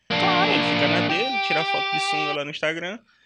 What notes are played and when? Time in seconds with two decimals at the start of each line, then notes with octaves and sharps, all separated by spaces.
0.11 A#3 D4
1.10 G4